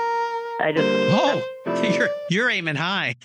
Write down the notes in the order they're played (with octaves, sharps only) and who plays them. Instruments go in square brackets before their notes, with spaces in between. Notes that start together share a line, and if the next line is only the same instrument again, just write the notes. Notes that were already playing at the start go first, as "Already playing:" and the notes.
Already playing: [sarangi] A#4
[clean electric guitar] D3 G3 A#3 [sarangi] C5
[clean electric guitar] C3 F3 A3 E4 [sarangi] D5